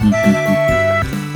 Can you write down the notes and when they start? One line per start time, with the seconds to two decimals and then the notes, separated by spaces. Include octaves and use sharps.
0.12 E5
0.34 E5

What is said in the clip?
うん。